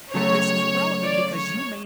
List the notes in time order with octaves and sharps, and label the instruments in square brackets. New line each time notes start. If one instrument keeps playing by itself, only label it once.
[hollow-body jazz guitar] C#3 F#3 A3 [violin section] C#5
[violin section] D5
C#5